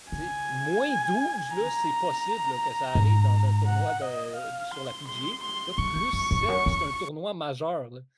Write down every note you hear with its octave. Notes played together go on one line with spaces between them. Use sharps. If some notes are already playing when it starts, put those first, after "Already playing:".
C#3 G#5
A#5
G#2
F#5
D#5
F5
C6
C6
C6
F#2 C#6
F2
F#2
F#2
F2
F#2
F2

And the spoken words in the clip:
Moins 12, là, mm. c'est possible que ça arrive dans un tournoi sur la PGA. Là, plus 7, c'est un tournoi majeur.